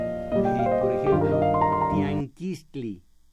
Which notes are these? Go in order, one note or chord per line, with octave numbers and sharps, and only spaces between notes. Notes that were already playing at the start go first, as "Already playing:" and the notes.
Already playing: A#2 F3 D#5 F5
A#2 G3 D#5
G5
F5
C5
D#5
G4
G4
G2 D#3 G3 F4
A#4
D#5
F5
C6
A#5
C6
A#5
G2 G3